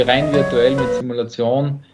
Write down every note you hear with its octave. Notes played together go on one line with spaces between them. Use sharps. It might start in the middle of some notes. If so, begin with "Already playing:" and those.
Already playing: C#3
E5
D#5
F#3 C#5
A#3 B4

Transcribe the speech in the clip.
rein virtuell mit Simulation,